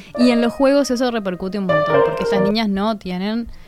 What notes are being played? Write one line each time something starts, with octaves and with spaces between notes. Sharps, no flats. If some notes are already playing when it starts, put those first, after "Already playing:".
D5
D#5
D5
A#4
C5
A#4
D5